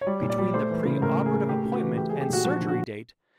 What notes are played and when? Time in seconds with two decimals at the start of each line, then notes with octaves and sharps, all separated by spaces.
0.01 C#5
0.07 G3 D5
0.22 A#2
0.30 D5
0.38 G3
0.54 A3 C5
0.70 E3
0.85 C#3
1.02 A2 A#4
1.18 A#3
1.26 G#4
1.34 A2
1.49 A3 G4
1.65 C#3
1.73 F#4
1.81 E3
1.97 A3 G4
2.09 A3 G#4
2.21 G4
2.29 A#2 F#4
2.45 F3 F#4
2.61 D3
2.68 F#4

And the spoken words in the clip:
between the pre-operative appointment and surgery date,